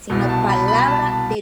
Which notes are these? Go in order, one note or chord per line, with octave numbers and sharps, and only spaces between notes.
C2 B2
A5
B5
B5
A5
A5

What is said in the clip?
sino palabra de